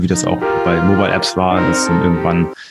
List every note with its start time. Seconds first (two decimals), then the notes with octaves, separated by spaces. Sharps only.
0.13 D#4
0.41 F4 G4 A#4
1.51 D4
1.57 C4 D#4 A#4
1.86 A4
2.14 G4